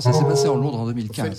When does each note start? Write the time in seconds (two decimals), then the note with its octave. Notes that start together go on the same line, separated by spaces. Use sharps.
0.05 B2
0.13 D#3
0.21 C#3